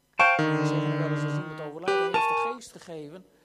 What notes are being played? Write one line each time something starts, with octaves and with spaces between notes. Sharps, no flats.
C5 F5 G5 A5 C#6
D3 D#3
G4 B4
A#4 G#5 A5 C#6